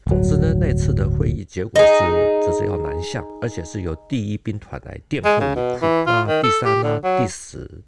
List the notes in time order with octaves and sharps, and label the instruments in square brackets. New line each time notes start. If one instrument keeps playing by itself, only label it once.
[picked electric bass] D1 G1 F#3
[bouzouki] D#4 G#4
[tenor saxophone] G#3
C#3
B2
E3
F4
D#3
A4
G4
D3
F#3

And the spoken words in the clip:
总之呢，那次的会议结果是就是要南向，而且是由第一兵团来殿后掩护。那第三呢，第十。